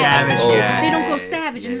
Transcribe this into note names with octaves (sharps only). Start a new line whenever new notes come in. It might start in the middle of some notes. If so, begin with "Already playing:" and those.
B2 A#5
F#3 G#5
B2 F#5
B3
A#5
F#3 G#5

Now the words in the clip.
Savage, Oh. yeah. They don't yeah, go yeah, savage, and yeah.